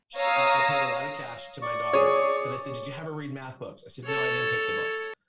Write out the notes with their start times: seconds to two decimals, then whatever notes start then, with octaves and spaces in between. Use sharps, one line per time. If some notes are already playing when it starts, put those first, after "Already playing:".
0.18 C#5 F5 A#5 D#6 E6 A#6
1.62 D5 C#6
1.93 G#4 C#5
4.06 A4 C#5